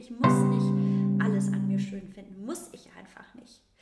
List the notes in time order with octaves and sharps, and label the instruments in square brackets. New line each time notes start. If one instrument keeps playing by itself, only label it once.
[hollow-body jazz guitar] C#3 G3 B3 C6